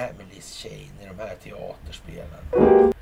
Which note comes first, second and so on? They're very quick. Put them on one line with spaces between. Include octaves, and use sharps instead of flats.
B4 F#4 G#3 A#3 G4